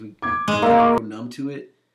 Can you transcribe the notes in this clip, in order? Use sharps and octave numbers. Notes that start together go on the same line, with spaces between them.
D6 G#6
G#2 G#3
A#3 A#4 D5 E6
C#6 D6